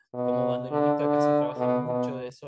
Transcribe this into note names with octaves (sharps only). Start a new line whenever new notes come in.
B2
D3
D3
B2
B2